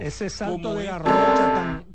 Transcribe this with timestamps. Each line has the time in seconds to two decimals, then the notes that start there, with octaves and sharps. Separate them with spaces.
1.06 C3 G#3 C#4 A4 A#4 D5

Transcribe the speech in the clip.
Ese salto de este garrocha tan,